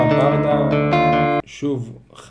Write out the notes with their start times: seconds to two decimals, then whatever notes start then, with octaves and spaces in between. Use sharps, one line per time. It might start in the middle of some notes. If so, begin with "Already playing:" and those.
Already playing: D2 D#4
0.11 D3
0.32 D2
0.51 D2
0.72 D3
0.92 D#2 F4
1.13 D3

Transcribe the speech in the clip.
על ברדה. שוב,